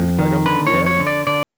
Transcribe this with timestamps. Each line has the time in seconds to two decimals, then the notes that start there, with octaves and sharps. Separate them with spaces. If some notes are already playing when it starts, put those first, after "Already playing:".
Already playing: F2
0.19 D#3
0.46 D3 B4
0.67 C#5
0.72 F2
0.86 C#5
1.00 D3
1.07 D5
1.27 D3 D5